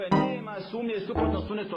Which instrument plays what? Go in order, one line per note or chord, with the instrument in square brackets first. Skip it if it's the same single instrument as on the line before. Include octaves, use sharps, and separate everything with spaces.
[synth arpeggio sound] D#3 G3 C4 D#4 B5
E2 D#3 A3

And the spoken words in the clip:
je nema sumnje suprotno sunetu